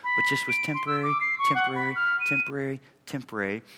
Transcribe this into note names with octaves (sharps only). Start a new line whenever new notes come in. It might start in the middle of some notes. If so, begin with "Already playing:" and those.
B5
D7
C6
E6
D6
C7
C#6
F#5
B5
F6
D#7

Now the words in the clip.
but just was temporary, temporary, temporary, temporary.